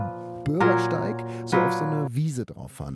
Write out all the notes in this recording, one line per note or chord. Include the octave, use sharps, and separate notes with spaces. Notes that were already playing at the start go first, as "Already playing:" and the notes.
Already playing: A#2 F3 B4
A#2 F#3 A#4
A#2 F#3 B4